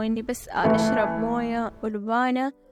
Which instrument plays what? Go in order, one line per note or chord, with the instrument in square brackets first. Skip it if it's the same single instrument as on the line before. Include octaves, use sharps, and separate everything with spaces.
[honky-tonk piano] E3 A3 E4 A4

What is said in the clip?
إني بس أشرب موية ولبانة